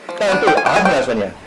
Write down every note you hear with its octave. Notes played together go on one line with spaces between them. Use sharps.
F3
B3 D4
F3 G5
G#5
B3 D4 G5
G#5
F3 G5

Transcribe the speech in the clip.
但是对儿童来说呢，